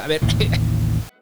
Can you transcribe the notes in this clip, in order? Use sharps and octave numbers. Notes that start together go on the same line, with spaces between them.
A1 D#2 A2 C3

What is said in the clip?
A ver,